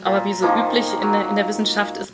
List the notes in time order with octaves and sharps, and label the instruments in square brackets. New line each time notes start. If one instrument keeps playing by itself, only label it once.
[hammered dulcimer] A#2
D#3 F3 A#3
F#3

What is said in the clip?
aber wie so üblich in der, in der Wissenschaft ist